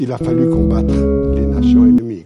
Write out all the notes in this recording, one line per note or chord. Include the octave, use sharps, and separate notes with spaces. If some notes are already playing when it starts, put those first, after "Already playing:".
E3
C#2
C#3
C#2
B3